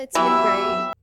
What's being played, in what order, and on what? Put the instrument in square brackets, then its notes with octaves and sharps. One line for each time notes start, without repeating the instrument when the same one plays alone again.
[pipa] E3 [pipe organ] F#3 B3 G4 [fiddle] E5